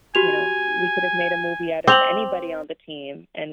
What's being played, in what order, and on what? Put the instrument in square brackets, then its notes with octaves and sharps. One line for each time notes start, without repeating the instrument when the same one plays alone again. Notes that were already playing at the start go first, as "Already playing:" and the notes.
[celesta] F#4 G4 F7 [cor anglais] G#5
[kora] C4 [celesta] D6 F7 F#7